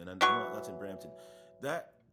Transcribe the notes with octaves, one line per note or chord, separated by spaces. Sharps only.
E3 F#3 C#6